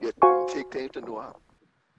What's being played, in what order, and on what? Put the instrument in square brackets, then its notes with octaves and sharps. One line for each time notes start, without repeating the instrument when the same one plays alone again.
[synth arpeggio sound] F#4 C5 F5 G#5 C6 C#6